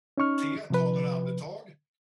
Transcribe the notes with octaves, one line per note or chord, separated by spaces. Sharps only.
C#4 D#4 C#6 F6
C3 F3 B4